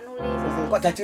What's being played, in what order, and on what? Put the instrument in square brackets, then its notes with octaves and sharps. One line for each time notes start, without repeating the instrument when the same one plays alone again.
[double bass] D2 C#4 [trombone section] C3 F3 F4